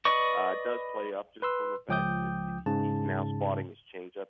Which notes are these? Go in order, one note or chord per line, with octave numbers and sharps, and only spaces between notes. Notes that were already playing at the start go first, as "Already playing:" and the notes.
B4 D5 D#5 C#6
B4 C6 E6
C#2 F3 G5 D6 D#6 G6
G#2 C#3 A5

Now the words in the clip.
uh, does play up just from the fact that he's now spotting his changeup.